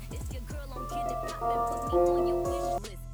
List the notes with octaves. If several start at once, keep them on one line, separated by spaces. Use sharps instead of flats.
D5
F5
E5
D#5
A#3
D5
D5
F3
E5
C#5
F5